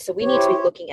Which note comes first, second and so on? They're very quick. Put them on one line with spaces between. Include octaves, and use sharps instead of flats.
C#5 G4 C5 E4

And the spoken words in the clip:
so we need to be looking